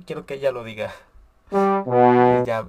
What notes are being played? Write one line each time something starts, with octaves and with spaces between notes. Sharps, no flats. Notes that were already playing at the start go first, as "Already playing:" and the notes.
G3
B2